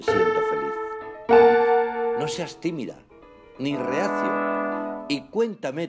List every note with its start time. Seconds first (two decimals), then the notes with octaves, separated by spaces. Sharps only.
0.08 A4
1.29 A#3 F#5 A5
3.70 G#3 B3 D4 E5